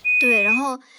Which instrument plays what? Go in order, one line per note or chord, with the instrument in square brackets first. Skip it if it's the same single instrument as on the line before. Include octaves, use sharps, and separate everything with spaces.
[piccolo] D#7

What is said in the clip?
对，然后